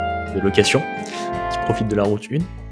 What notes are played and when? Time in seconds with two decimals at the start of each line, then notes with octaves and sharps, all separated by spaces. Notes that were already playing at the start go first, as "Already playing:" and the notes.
Already playing: A2 G3 F5
0.38 G2 F3 A3 G5
1.12 C3 F3 A3 F4